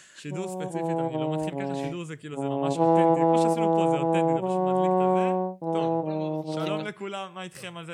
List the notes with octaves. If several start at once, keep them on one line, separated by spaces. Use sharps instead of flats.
F#3
E3
D#3
C#3
C#3
E3
E3
E3
E3
F#3
E3
D#3
D#3